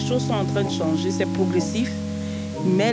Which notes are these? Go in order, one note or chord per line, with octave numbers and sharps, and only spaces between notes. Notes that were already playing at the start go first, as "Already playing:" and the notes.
Already playing: F#2 C#3 G#3 C4 E4
G#2 F#3 C#4 E4
F#2 E3 G#3
C3 D#3 G#3 D#4